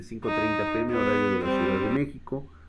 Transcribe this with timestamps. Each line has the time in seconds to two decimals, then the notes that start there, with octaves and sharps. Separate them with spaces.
0.25 D#4
0.90 B3
1.45 G3 C4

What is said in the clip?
5.30 pm, horario de la Ciudad de México,